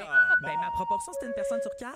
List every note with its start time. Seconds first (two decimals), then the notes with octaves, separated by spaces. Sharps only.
0.11 F#6
0.45 A#5
1.14 C#5